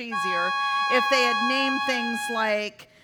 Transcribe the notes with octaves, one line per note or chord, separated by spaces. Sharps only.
G#5 C#6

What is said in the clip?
easier if they had named things like